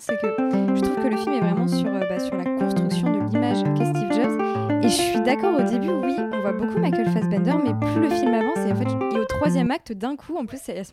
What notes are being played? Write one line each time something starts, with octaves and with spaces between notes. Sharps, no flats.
D5
A4
C4
G3
C4
G4
A3
G4
G4
F3
F3
C4
D5
D5
C4
C4
C4
G3
F3
F3
D4
A2
D4
G3
D3
F4
F4
D4
A3
G4
A2
D4
F4
F4
A3
A3
F4
G3
G3
C5
F4
A3
C5
A3
A3
F3
F4
F3
F3
F3
D4
A2
D4
A3
F4
A4
A4
G3
A2
C4
G4
C5
C5
F3